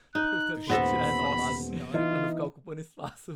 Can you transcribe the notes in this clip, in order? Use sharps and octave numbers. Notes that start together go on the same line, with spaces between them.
D#4 F#6
D#1 B3 A4 C5 B5 A#6
E3 D#4 F4